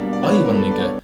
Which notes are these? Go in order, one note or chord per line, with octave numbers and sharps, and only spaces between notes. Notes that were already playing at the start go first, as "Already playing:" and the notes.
Already playing: B2 G3 A#3 D4
D5
B4 C#5
A#4
A4 B4
D5
C#5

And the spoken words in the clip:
aivan niinku,